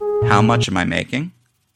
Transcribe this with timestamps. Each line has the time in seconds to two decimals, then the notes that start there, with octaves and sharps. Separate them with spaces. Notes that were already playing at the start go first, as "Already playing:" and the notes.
Already playing: G#4
0.22 A#2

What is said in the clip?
how much am I making?